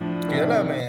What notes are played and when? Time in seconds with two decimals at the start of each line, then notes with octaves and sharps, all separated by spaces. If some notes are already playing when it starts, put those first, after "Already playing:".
Already playing: A2 F3 D4
0.28 C3 D#3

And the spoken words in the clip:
කියලා මේ